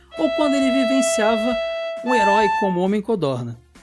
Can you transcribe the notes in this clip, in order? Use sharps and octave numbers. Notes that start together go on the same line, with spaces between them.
E5
A5